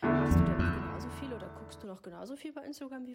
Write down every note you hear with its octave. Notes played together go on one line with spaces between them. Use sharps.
E2 D3 A3
F2
F2